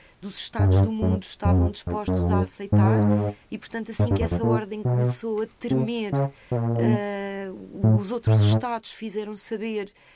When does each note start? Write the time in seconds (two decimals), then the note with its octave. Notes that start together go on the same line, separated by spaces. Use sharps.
0.59 G2
0.68 F#2
0.76 G2
1.02 F#2
1.45 F2
1.51 F#2
1.58 F2
1.87 F2
2.08 F#2
2.19 F2
2.30 F#2
2.72 G#2
2.86 A2
2.99 G#2
3.99 G#2
4.11 G2
4.21 E2
4.31 F2
4.43 A#2
4.85 B2
5.70 C3
6.12 C#3
6.52 B2
6.56 A#2
7.83 A2
8.27 A2
8.39 G#2
8.51 A2